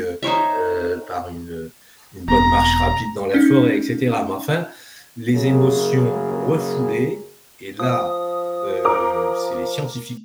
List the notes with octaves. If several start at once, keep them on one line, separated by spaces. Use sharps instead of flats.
D#4 C5 C#5 E5
E1 B3 C4 A#5
C#4 D#4
F#2 C#3 A#3 G#4
F3 D#6
A#4 D6